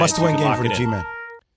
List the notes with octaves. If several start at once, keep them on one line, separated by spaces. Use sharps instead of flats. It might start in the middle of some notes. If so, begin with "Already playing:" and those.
D#4 A5
A#4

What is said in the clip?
Must win game for the. G man.